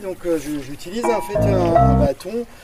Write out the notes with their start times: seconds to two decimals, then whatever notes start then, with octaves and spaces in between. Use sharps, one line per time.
1.04 F4 G#5
1.35 A1 D#5
1.75 C2 F5 E6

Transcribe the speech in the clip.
donc euh, j'utilise en fait un, un bâton.